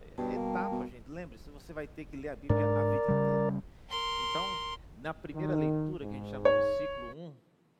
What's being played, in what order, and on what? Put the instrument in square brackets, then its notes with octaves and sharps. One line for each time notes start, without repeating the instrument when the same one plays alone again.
[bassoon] G2 [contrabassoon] B2 [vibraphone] G3 G5 A5
[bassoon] A#3
[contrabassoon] B2
[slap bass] G#2 D4 [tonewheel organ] A#4 D5
[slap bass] C#3 G3
[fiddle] A#4 C6
[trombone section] D#3
G#2
[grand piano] C#5